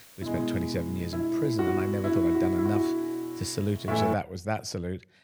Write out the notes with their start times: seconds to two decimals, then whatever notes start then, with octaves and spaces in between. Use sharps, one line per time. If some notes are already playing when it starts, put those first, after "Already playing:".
0.22 B2 G#3 E4
1.13 E4
1.59 F#4
2.04 E4
2.35 F#4
2.58 E4
2.65 F#4
3.88 A2 E3 A3 E5